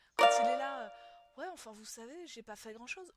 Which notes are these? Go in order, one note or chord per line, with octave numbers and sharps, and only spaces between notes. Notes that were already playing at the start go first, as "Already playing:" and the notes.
A#4 D5 F5